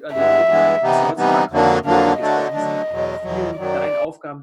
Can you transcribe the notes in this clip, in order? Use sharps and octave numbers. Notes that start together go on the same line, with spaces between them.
G2 E3 G#3 B3 E5
G2 E3 G#3 B3
C3 E3 G3 B3 D#4
C3 E3 G3 B3 D#4
F2 D3 F#3 A#3 D4
F2 D3 F#3 A#3 D4 F5
D3 F#3 A3 D4 D#5
D3 F#3 A3 D4
E2 B2 F#3
E2 B2 F#3
F#2 D#3 F#3 D5